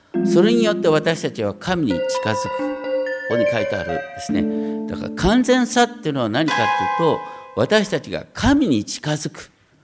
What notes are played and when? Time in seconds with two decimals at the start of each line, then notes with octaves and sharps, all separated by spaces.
0.14 F3 G3 G#3 C4 F4
1.91 C5
2.15 B5
2.28 B5
2.46 C5
2.59 D4
2.84 C5
3.06 A6
3.31 D5
3.47 D7
3.59 C#5
3.74 G6
3.89 F5
4.29 A3 D4
6.48 B4 C5 G#5 C6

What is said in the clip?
それによって私たちは神に近づく。ここに書いてあるですね。だから完全さっていうのは何かっていうと、私たちが神に近づく。